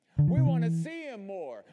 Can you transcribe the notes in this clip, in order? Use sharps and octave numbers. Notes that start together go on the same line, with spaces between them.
D3
F3
C3
E3